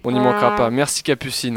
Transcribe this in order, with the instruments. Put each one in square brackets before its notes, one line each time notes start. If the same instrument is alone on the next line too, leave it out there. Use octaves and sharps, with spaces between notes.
[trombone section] G#3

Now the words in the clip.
On n'y manquera pas. Merci Capucine.